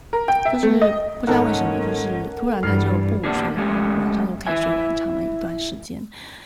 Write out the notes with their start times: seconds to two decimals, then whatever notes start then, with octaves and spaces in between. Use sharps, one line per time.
0.13 A#4
0.28 G5
0.45 E5
0.63 A3
0.82 D#5
1.27 G#2 D#3 A#3 C#4 A4 A#4 F#5
2.63 G2 E3 F6 C7
3.24 B2 A#3 D4 D#4 G4 G#4
3.57 G#3 A3 C#4 G4
4.47 E4 E5 G#5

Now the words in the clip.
就是不知道为什么，就是突然他就不午睡，然后晚上又可以睡得很长的一段时间。